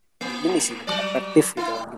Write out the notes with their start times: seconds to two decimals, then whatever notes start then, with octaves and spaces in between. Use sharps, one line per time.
0.21 A#3
0.87 F#3 D5
1.57 E4